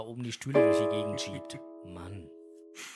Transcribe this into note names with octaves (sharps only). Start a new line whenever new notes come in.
E4 G#4 D5 C6